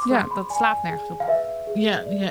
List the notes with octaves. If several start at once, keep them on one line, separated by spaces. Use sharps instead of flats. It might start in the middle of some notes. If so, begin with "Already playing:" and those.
Already playing: C5 C6 D6
G#4 C6
B5
D5 G#5
G#4
F5
B4 E5
G#4
D5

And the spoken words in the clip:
sla- Ja. dat slaat nergens op. Ja, ja,